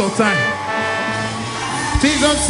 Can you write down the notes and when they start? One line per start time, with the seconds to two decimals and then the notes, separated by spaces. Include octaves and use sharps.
0.25 D5
0.68 A3